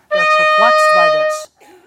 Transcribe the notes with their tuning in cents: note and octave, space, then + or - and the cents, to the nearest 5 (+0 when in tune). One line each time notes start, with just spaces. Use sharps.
D#5 -15